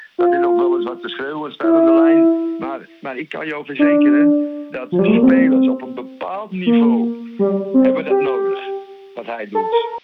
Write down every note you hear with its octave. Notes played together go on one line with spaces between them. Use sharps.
F4
E4
D4
F3
G3
A3
A#3
C4
A#3
G3
C4
G4
A4
A#4